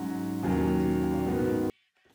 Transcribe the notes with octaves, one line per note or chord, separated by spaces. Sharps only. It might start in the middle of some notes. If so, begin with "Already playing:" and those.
Already playing: G#2 F#3 C#4 F#4
D#2 D#3 F#3 C#4
G#2 D#3 B3 F#4